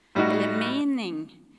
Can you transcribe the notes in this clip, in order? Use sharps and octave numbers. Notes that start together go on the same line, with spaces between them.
A2 G3 D#4 F#4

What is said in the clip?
eller mening